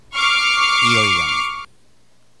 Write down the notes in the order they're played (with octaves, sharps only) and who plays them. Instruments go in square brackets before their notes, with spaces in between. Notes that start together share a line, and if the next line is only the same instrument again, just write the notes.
[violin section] C#6 D6 F6 C7